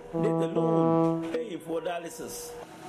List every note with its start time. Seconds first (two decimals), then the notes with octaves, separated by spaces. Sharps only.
0.14 E3
0.56 E3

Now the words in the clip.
let alone paying for dialysis.